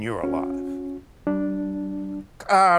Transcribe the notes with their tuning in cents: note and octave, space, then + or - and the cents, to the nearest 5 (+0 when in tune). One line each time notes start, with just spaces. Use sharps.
C#4 +0 F#4 -40
G3 -40 D4 +0